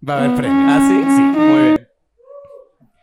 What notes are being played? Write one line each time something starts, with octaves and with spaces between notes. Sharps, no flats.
B3
C#4
C#4
D#4